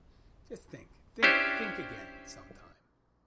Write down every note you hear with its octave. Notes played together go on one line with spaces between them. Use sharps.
C#4 D4 E4 G4 C5